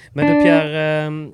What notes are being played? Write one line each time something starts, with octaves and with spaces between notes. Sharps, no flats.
D4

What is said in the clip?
Men du Pierre, eh,